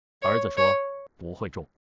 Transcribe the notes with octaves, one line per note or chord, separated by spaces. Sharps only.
C#5
C#5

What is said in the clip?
儿子说，不会重。